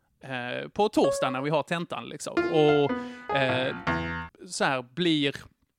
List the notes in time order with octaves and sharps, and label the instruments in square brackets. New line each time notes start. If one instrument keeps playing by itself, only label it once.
[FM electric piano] C#5
[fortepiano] F4
F5
B3
G#4
A#1
E2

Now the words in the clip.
eh, på torsdag när vi har tentan liksom, och eh, så här blir,